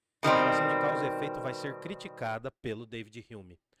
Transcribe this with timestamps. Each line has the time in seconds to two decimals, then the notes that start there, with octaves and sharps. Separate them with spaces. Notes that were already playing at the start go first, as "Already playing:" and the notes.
0.23 B2 D#3 G3 C4